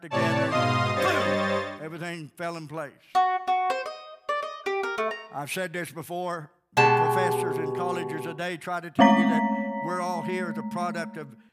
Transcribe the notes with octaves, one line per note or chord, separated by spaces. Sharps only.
A2 C3 C#5 D5 A5
G#2 B2 D#5 F5 C6 D#6
G2 G3 C5 C#5 D#5 A6
F#4
F#4
C5
D#5
D5
D#5
G4
A#4
A3
A#5
B2 G#3 G4 A5
G#3 A3 C#5 A#5 B6